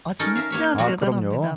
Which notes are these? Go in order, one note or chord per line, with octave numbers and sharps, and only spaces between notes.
C#4 D#4 A4 A#4
A#4 E5 F5
A#3 C#5 E5
F2 F#4